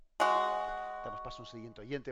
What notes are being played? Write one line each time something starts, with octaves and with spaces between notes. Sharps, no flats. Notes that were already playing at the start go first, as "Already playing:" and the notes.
G#3 F#4